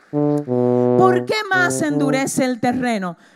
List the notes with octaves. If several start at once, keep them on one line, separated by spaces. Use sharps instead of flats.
D3
B2
C3
D3